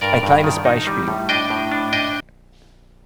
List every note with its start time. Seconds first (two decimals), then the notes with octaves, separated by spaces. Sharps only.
0.01 G2 A#4 D5
0.23 G2
0.44 D#3
0.65 D#4
0.87 G3
1.08 A2
1.29 D4 D#5 G5
1.50 A2
1.72 D4
1.93 D4 D#5 G5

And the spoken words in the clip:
Ein kleines Beispiel.